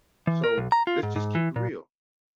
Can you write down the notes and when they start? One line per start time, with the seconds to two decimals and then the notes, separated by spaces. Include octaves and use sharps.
0.27 E3
0.44 A#4
0.58 B1
0.72 A#5
0.87 F4
1.03 G#2
1.16 G#2
1.35 E3
1.56 A#2